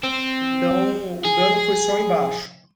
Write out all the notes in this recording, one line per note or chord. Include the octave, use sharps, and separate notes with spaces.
C4
G#4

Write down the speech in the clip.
Então, o dano foi só embaixo.